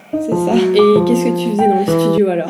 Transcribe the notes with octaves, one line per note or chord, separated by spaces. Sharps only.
D#4
F3
F#3
D6
F3
G5
E3